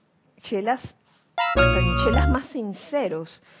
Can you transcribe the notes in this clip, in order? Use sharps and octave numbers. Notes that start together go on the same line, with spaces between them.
F5 A#5 B5 E6
B1 A#2 C#5 C#6 D#6 F6
D2 F5